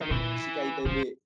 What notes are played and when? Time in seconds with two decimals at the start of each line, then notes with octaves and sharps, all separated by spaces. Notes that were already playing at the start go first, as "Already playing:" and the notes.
0.01 D#3
0.10 A#2 E3
0.85 A2 F3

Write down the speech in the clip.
Teknik Fisika ITB